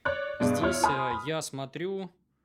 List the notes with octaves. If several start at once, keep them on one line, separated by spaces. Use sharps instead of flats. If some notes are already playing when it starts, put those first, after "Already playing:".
C#5 D5 F#6
G2 B2 G#3 D4
E2 E4 F4 C#5 F6
C5 G#5 B5 C6 D#6 F6
B5